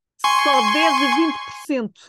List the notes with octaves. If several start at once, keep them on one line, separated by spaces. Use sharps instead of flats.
G#5 C6 C#6